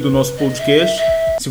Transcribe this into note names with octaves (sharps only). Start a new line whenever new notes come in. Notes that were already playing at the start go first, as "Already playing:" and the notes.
Already playing: B4
D#5
E5
E5
E5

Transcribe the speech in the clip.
do nosso podcast. Se